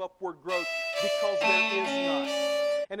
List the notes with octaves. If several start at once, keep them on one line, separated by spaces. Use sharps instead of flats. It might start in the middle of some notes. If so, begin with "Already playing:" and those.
E5
D5
A3
C#4
D5